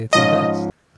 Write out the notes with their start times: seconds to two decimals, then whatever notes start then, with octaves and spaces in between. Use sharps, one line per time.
0.13 G#2 F3 C#4 F4 D#5